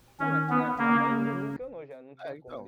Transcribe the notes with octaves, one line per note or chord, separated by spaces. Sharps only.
D#3 C#4
B3
C#3 A#3